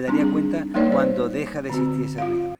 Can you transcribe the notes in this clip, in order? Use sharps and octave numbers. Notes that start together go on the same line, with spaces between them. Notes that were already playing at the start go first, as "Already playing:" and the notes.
G3 C4 D4 D#4
G#4
G3 A#3 D#4 B4 C#5 D5
C5
D3 C4 F#4
F4 F5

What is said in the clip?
daría cuenta cuando deja de existir ese ruido